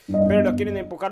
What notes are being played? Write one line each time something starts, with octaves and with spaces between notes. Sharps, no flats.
G2
D#5
G1